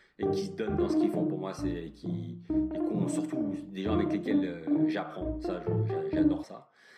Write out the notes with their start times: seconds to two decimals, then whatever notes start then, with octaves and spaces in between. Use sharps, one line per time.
0.22 G2 D#3 G4
0.67 D#2 G4
0.78 F4
0.90 D#4
1.01 F4
1.13 D3 F3 D#4
1.58 A#1 D4
2.04 A2 F3
2.49 C2 D#4
2.71 D#4
2.80 F4
2.94 C3 F3
3.03 D4
3.09 D#4
3.33 D#4
3.40 G1 D4
3.86 F2 D3 F3 D#4
3.95 F4
4.06 D#4
4.26 C4
4.30 D#2 D4
4.67 D4
4.76 D#3 D#4
5.21 A#1 D#4
5.44 F4
5.67 A2 F3 A4
5.90 G4
6.13 D2 D#4
6.21 D4